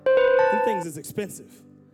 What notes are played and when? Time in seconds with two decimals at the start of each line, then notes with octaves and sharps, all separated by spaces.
0.06 C5
0.17 B4
0.28 B4
0.39 A5